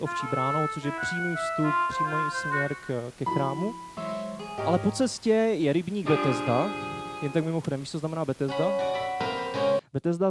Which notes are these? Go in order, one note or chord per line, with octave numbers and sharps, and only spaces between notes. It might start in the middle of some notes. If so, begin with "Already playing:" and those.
F4
A4
E4
F#5
E5
F4
C5
F4
C5
F#4
F3 E4 F#4 B5
E3 F#3 G#3 C5 C#5 E5
G#4
G#2 G4 A#4 C#5 D#5
F3 G3 D4 G#4
C#4 F#5 B5
F#4 D5 F#5
D5 E5 B5
A#3 C4 A#4 B4 E5 F5
C5
C#3 G#3 C4 G4 C#5 F#5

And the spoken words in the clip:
ovčí bránou, což je přímý vstup, přímý směr k, ke chrámu. Ale po cestě je rybník Betesda. Jen tak mimochodem, víš, co znamená Betesda? Betesda